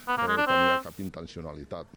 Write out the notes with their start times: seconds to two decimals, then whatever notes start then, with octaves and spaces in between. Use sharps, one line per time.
0.08 B3
0.17 A#3
0.27 G#3
0.37 D4
0.47 C4